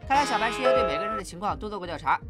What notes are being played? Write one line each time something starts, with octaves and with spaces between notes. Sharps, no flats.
E3 G#3
C5 E5